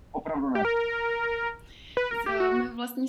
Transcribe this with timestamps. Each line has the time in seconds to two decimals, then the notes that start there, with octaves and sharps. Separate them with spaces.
0.55 G4
0.65 A#4
1.97 B4
2.11 A#4
2.26 G4
2.40 F#4